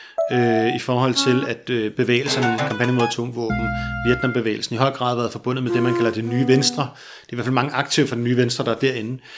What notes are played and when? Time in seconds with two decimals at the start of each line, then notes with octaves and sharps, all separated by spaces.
0.18 D5 E5
0.31 F#5
1.15 C#4
2.26 G#3 A3 C4 A#4
2.42 F4 F#4 A#5
2.58 B2 D3 E3 C4
2.70 B4
2.84 B4
2.99 G#5
3.50 B1 B2 G#3 F5
5.68 F4
6.24 B3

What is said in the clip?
øh, i forhold til, at øh, bevægelserne, kampagnen mod atomvåben, Vietnambevægelsen, i høj grad har været forbundet med det, man kalder det nye venstre. Det er i hvert fald mange aktive fra den nye venstre, der er derinde.